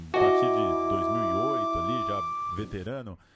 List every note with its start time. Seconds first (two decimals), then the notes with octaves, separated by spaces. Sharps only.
0.14 E4 F#4 D#5 G#5 D6